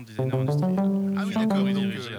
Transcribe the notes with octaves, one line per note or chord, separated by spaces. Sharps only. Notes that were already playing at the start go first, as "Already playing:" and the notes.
C3
C3
D3
F#3
G3
A3
G3